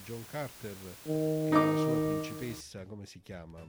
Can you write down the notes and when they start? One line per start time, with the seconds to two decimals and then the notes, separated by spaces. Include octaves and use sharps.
1.08 D#3
1.52 D#4 D6